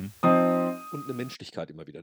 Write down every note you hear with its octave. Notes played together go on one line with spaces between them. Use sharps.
F3 C4 D#4 D#6